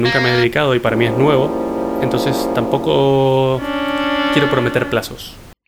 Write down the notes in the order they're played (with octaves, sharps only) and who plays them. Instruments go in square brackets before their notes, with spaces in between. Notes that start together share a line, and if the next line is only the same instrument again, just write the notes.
[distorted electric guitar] A#3
[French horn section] G#2 F3 G3 A#3 C#4 E4
[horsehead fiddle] C#4 D4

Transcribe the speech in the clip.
nunca me he dedicado y para mí es nuevo, entonces tampoco quiero prometer plazos.